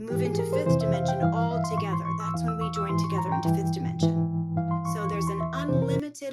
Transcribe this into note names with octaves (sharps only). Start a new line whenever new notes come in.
G#2 E3 G4
G#4
A#4
C5
F2 C3 E3 C5
E5
F5
G5
G2 E3 F5
F5
E5
C6
G#2 E3 C#6
C6
C#6
E6
E2 E3 F5
E6
C#6
E6
G#2 E3 C6
C#6
A#5
G5
G2 E3
G#2 E3
G2 E3 F5
C6
C#6
C#6
E2 E3 C#6
C6
E5
F2 C3 E3 C5
A#4